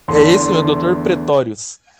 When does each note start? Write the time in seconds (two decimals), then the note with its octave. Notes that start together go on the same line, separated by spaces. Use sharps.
0.08 E2 D3 A3 C6
0.48 C6